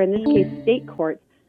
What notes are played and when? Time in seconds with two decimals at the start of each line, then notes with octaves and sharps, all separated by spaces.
0.16 A3
0.26 D4
0.36 C#3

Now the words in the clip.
in this case state courts,